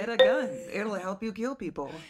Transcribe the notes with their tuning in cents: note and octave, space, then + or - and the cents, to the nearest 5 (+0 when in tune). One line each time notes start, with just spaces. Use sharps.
C5 -10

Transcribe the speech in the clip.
get a gun. It'll help you kill people.